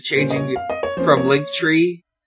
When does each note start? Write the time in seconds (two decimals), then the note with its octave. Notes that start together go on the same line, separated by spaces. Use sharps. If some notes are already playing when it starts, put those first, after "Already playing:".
0.15 A#2 G3 C#4 C5
0.30 D#5
0.36 C#5
0.56 F5
0.70 D#5
0.83 C#5
0.97 F3 A#3 C#4 C5
1.17 C#5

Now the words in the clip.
changing from Linktree.